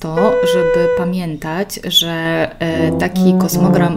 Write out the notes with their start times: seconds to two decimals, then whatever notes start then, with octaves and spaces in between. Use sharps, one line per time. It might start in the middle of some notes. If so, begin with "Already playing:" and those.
0.17 B4
2.71 F2 E3
3.14 F#3
3.52 D3 F3